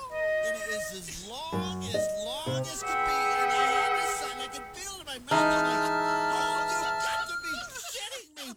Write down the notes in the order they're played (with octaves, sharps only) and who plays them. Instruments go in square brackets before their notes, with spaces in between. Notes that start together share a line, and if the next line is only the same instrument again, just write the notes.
[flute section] D#5
[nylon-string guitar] F#2
D#5
C3
[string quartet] G#4 B4 E5 F#5 G5
[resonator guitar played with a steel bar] E3 G#3 D#4 [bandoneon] E5 A5 [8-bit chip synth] F6